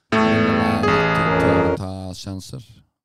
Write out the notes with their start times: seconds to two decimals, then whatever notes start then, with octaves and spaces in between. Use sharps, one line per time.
0.12 E2 A2 A3
0.83 A1 G#4
1.26 F2 C#4 A#4